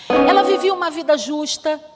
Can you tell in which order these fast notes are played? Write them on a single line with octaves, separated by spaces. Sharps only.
B3 D#4 C#4